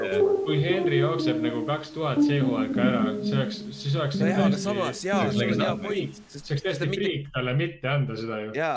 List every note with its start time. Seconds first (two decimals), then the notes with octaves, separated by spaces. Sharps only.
0.12 G#4
0.20 G4
0.70 F4
1.19 D#4
2.17 D4
2.41 C4
2.67 C4
2.76 G#3
2.83 B3
2.99 G#3
4.14 G3
5.13 G#3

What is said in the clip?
jooksma. kui Henry jookseb nagu kaks tuhat see hooaeg ka ära, see oleks, siis oleks. nojah, aga samas jaa, see on hea point. see oleks täiesti friik talle mitte anda seda ju,